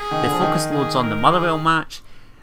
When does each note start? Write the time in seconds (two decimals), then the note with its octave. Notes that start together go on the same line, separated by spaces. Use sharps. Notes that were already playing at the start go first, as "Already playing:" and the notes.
Already playing: G#4
0.11 D#3
0.22 D3
0.32 F3
0.41 D#3
0.71 G#4
1.01 A#4
1.30 G#4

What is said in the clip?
they focused loads on the Motherwell match